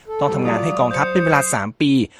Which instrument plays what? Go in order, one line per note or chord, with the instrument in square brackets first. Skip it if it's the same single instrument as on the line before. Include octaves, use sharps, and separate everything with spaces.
[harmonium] A4
[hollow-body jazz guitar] G#2 G3
[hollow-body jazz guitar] F#3 F4 [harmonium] D5 [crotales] D#6
[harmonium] C5 [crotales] G6 C#7
[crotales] C7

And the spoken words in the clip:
ต้องทำงานให้กองทัพเป็นเวลา 3 ปี